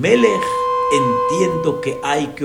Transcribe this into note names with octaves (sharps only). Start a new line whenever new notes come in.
B4 C6